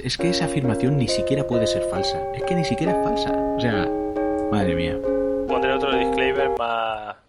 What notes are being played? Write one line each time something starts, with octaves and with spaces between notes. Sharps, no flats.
C#4 F4 A#4 C#5 F5
C#4 F4 A#4 C#5 F5
F4 C5 D#5
F4 C5 D#5
G4 C#5 G5
G4 C#5 G5
C#4 G#4 D#5 G#5
C#4 G#4 D#5 G#5
D#4 G#4 C#5 G5
D#4 G#4 C#5 G5
C#4 G#4 C5
C#4 G#4 C5
C4 G4 A#4 F5 G#5
C4 G4 A#4 F5 G#5
G4 A#4 F5 G#5